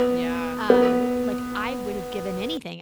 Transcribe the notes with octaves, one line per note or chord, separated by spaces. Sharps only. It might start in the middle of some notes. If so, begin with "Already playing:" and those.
Already playing: B3
B3